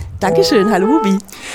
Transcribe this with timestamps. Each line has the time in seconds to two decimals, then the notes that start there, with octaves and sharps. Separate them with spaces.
0.23 E3
0.45 G#4
0.78 A4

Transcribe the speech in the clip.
Dankeschön, hallo Hubi.